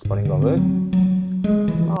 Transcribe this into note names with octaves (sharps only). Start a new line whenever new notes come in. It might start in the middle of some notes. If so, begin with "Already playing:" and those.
G#2
D3
C4
F#3
F#3
G#3
E3